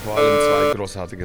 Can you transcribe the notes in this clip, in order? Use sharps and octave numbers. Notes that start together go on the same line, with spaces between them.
D3